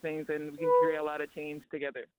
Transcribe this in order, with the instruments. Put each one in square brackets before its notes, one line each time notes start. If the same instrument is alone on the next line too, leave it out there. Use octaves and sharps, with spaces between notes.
[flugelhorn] B4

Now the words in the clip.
things and we can create a lot of change together.